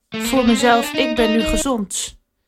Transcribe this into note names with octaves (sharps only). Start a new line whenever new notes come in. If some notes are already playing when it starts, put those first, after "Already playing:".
A3
A#3
B3
C4
C#4
C#4
D4
D#4
D#4
D#4